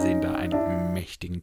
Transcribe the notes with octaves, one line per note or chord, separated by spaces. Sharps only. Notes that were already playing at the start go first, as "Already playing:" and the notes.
Already playing: C#4 D#4
D4 E4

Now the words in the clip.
sehen da einen mächtigen